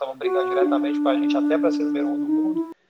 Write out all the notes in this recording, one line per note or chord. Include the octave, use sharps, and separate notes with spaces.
F#4
D4
D#4
E4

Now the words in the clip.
estavam brigando diretamente com a gente até para ser número um do mundo,